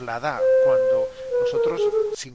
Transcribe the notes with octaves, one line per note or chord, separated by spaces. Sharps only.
C5
B4
A#4
G#4
A4